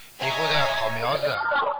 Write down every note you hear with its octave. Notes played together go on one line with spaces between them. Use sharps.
C#5 D#5 E5 G#5 A#5